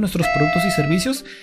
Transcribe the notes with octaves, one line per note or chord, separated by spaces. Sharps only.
E5 F5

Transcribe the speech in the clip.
nuestros productos y servicios